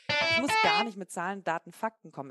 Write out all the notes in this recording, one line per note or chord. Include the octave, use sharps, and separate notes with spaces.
D4
E4
A4
G#4